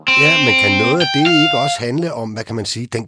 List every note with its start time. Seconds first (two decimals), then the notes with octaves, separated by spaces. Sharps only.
0.08 C4
1.02 G5
1.26 F5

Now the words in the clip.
ja, men kan noget af det ikke også handle om, hvad kan man sige, den